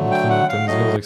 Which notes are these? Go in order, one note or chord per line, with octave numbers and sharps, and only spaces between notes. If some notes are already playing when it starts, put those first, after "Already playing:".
Already playing: D3 F#3 A3
G5
F#5
F5
A2 F#3 A3 D#5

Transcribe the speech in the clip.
ten, ten związek